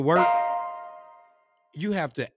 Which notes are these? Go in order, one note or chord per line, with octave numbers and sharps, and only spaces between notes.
D#5 F5 A#5 C6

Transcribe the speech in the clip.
work, you have to